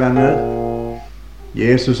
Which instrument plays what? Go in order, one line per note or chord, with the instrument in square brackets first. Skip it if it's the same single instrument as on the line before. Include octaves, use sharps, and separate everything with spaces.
[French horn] A#2 [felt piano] G#4 [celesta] F5 F#5